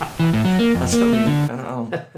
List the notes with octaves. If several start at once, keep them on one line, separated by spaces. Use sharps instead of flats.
E3
A2
F#3
A#3
F2
A#3
A3
D3